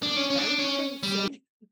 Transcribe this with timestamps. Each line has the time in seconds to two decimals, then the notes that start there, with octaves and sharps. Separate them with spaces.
0.03 D4
0.17 C#4
0.30 C#4
0.38 D4
0.59 C#4
1.03 G3